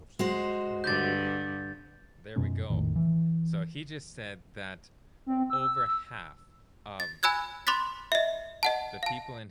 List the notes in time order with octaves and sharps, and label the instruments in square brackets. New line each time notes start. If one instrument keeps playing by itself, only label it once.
[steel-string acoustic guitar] G#3 F#4 C5
[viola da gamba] G2 D3 [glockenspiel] G6 A6
[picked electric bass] F#2 B2 G#3 C#4
A#1 F2 A2 D#3
E3
[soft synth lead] C4
E6
[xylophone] A6
G#5 B5 E6 F#6 G#6
B5 C6 D6 F#6 A6 B6
D#5 E5
D#5 F#5 A5
F5 A5